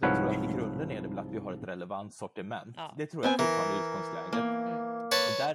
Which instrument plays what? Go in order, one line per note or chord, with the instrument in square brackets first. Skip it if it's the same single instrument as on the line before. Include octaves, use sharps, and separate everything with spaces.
[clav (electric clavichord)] C2 G#2 F3 B4 C#5 F#5
[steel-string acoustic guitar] B3 C4 G#5
[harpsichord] E3 [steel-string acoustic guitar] A#4
[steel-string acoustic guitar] A#3
[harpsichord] B4 C#5 A5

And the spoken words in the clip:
jag tror att i grunden är det väl att vi har ett relevant sortiment. Ja. Det tror jag fortfarande är utgångsläget. Mm. Och där